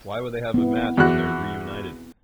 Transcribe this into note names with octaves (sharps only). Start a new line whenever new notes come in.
B3 C4 E4
E2 F#4 F#6